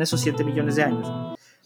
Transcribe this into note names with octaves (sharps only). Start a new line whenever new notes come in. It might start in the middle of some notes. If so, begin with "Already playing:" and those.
B2 B4
B4
B2 A4
C4
A2 B3
F#4
E3
A4
B2 E4